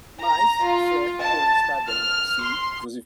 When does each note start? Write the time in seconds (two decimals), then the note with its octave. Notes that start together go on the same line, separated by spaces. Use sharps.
0.21 A#5
0.64 F4
1.21 A5
1.88 F6
2.42 C6